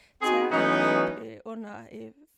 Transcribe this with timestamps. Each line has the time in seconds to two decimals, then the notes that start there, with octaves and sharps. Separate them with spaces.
0.22 C4 D#4 F#4 G#4
0.51 E3 F#3 A3 B3 C#4 D#4